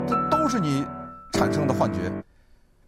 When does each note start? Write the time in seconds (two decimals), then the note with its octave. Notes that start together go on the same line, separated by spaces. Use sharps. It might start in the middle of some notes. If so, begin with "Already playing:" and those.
Already playing: E2 D3 F#3 B3
0.12 E6
0.32 E6
1.34 G1 G2 E3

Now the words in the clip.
这都是你产生的幻觉。”